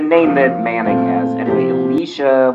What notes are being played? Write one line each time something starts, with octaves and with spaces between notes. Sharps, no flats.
F3 A#3 F4
A#2 A3 C4 F4
C3 F3 C4 E4 G4